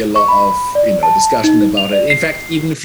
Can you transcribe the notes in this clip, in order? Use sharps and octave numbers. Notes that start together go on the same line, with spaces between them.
C#6
B5
D5
A5
D#4
F7
D5
C7